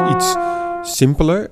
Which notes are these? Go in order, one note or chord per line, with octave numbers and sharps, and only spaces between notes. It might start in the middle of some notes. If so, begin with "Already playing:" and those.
Already playing: F3 F#4
F4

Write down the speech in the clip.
iets simpeler.